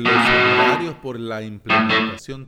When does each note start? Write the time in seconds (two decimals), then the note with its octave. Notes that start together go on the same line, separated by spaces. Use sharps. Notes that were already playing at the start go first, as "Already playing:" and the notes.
0.05 B2
0.15 A#2
0.25 B2
1.70 A2
1.90 A2